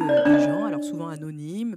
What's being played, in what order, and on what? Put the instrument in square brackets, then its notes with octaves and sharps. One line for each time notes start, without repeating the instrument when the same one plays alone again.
[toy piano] D#4
D5
C#5
D4
D#5